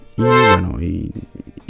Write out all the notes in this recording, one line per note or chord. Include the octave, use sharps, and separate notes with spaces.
A4 C5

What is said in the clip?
Y bueno, y,